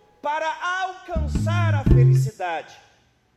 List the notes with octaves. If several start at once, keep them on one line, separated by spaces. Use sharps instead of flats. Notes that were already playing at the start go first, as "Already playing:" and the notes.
D2
G#2
C3 F4